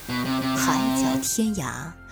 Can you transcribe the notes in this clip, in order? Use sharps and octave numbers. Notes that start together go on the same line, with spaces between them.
B2
C3
C3
C3